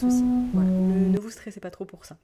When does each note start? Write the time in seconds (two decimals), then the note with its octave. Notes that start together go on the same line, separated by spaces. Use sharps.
0.01 B3
0.53 F#3